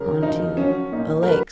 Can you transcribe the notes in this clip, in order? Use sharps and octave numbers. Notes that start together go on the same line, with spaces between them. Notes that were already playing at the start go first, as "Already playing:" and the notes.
Already playing: F#2 C#3 A#4
F3 D#4
F#3 C#4
A#2 D#4
A#4
F#3 B4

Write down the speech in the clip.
onto a lake.